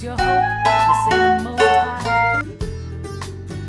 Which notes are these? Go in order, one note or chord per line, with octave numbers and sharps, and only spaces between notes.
F#4 G5
G#5
B4 E5 G#5 A5
C6
A5
F#4
A4 C#5 F#5
A#4 F5